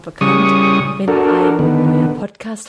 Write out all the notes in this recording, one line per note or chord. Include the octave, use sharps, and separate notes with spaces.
C#3 G3 C#6 D#6
D4 F#4 A4 A#4
D3 D#3 B3